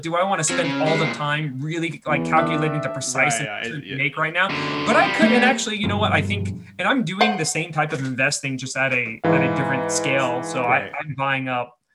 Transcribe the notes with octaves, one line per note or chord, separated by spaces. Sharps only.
C#6
G#6
F3 C4
C#3
G3 G#3 C7
C#2 A#2
E2 E3
D#3 D4 E5
F#2 D3
F3 G3
G3 A3 A#3
G2 B2 F3
C5 F#5
G#2 E3 F5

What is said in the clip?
do I want to spend all the time really like calculating the precise right, yeah, yeah. make right now? But I could, and actually, you know what? I think and I'm doing the same type of investing just at a at a different scale. So right. I, am buying up